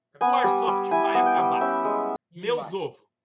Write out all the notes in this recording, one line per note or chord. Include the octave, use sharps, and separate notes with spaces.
B3 G#5
G3
G3
E4 G#5
B3
G5
G3
C#4 E5
G#3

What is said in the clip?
Acabei O de- Airsoft vai acabar. Meus ovos.